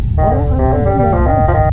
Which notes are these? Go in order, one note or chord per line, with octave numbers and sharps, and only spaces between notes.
D#3
D3
C3
D3
G3
G3
F3
D#3
F3
D#3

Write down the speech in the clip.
อ๋ออานนท์สำเร็จน้อย